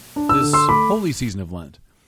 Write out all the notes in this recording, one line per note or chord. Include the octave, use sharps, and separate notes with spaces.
D4
E6
D3
C6 E6
A3 B5 D6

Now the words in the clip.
this holy season of Lent,